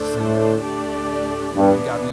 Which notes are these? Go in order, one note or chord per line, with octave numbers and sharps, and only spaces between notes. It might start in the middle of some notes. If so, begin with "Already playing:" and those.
Already playing: A3 D4 A4 C5
A2
A3 D4 G4 D5
G2 E3 B3 D4